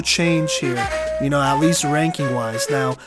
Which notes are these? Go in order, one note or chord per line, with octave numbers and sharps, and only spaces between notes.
C5
F4
G5
D#5
A5
C#5
F#5
C#5
C#5
A4